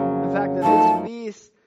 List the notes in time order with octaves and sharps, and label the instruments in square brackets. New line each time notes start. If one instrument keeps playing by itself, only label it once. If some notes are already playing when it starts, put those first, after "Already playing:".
Already playing: [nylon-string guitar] F2 C#3 F#3 A#3 C#4
[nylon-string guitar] F#2 F3 A3 D#4 [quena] A5